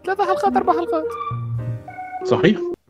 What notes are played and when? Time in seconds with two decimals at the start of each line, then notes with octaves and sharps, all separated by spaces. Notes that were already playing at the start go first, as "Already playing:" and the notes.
0.25 D5
0.46 B3
0.64 A#4
1.10 D6
1.31 A#2
1.88 F#5
2.21 F#4
2.55 F4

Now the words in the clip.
ثلاث حلقات أربع حلقات. صحيح.